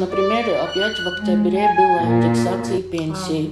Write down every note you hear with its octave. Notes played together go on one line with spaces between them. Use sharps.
D5
F#6
G#3
G#5
A#2